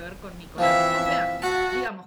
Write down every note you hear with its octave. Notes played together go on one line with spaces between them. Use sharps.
E3 F3 C4 E5
F#4 F#5 A5